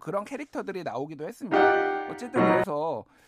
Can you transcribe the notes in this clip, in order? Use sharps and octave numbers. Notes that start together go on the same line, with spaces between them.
D#4 F4 G4 D5 F#5
B2 F3 F#3 D#4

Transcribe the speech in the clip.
그런 캐릭터들이 나오기도 했습니다. 어쨌든 그래서